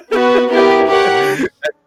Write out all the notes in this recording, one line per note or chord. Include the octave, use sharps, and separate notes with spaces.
B3 F#4 B4
B3 E4 G4 A#4
G4 A#4 C#5 F#5